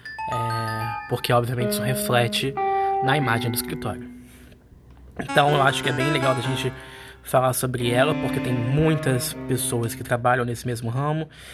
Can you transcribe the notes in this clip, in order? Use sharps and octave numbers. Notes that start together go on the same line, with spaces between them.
A6
A5
D#6
G6
A6
G#5
G#3
G4
B2
C#4
F#3
C3
D3
E4
C#4
C3
D3 C4
D#3
C3